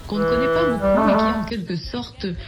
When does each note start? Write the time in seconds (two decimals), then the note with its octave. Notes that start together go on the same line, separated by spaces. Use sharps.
0.12 E3
0.80 G3
0.97 A3
1.07 G3
1.14 A3